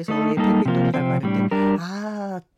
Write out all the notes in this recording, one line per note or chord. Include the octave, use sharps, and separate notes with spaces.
A3 D#4 A4
G3 A#3 D#4 A4
C3 F3 A#3 F4
C3 F3 C4
A2 G3 D4
G3 D4 G4 A#4